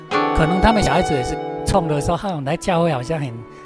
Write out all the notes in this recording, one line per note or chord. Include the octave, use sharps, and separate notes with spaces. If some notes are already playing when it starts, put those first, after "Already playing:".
D3 E3 C4 D4 G#4 A4 C#5 F#5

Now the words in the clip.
可能他们小孩子也是冲着说，哈，来教会好像很